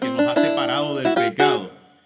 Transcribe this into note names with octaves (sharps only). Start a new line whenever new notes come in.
C4
D4
D4 E4
E4 F#4
F4 G4
F#4 G#4